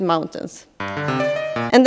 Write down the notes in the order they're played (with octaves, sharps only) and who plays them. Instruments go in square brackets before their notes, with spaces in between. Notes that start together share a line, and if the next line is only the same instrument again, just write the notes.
[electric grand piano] G2
D3
C3
D5
D#5
A#2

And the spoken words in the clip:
mountains. And